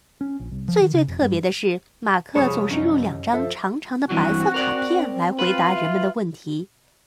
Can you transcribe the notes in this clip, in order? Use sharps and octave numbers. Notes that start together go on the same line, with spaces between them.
C#4
A#1
C2
F3
D#3
C#3
F1
G2
C2 F2 G#4 C5 C#5 B5 D#6
F#2 C#4 D#4
F3 A4 E5
G2 E3 F#3 C4 F#4
A#4 D5
F4 B4
E5